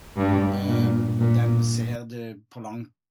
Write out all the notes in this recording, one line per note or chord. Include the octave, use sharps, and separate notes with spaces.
G2
A#2
A#2